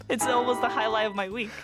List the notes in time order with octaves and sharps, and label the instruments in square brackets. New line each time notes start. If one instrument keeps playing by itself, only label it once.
[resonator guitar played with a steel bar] A2 D#4 [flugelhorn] G4 [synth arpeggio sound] G#5 E6 [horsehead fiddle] B5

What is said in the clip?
It's almost the highlight of my week.